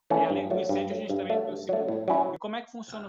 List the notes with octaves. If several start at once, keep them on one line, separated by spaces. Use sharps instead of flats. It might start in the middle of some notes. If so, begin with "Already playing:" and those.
E3 A3 C#4
G2
F#3 A3
G2
F#3 A3
G2
F#3 A3
G2
F#3 A3
A2
F#3 C#4 E4